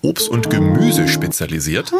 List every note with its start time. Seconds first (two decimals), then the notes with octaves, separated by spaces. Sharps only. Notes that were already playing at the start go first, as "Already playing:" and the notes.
0.20 A3
0.45 D#3
0.70 F4
0.94 C#4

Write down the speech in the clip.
Obst und Gemüse spezialisiert.